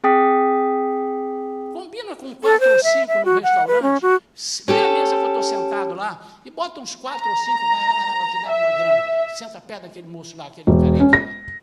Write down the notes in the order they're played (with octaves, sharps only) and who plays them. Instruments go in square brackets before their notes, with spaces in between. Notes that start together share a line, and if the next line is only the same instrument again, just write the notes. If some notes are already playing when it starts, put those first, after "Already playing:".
[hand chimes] C4 G#4 G5 D#6 B6
[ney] A4
C5
E5
E5
F#4
F#5
B4
C#4
F#4
[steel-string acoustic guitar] C#4 G4 A4
[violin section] A#5
E5
[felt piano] E1
C#4
A#6